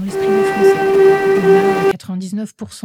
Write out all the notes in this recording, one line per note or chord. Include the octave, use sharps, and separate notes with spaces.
G4
G4
G4